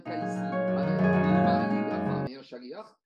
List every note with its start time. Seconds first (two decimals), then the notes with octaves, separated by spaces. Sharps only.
0.05 A#2 D#4
0.21 F#3 G#4
0.35 A#2 A#4
0.52 F#3 C#5
0.67 F#2 F#4
0.83 D#3 F#3
0.99 F#2
1.04 G#4
1.13 D#3 F#3 F#4
1.24 D#4
1.29 A#2
1.35 C#4
1.44 G#3 A#3
1.59 A#2 C#4
1.70 G#3 D#4
1.91 F#2
2.06 C#3 G#3